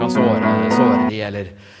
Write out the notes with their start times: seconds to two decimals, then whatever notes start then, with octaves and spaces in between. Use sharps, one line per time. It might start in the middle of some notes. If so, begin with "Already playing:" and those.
Already playing: F#3 B3
0.15 A2
0.43 A2
0.71 B3 A#5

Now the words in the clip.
kan såre, såre de, eller